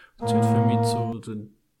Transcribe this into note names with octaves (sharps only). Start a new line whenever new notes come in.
A2 A#3 A#4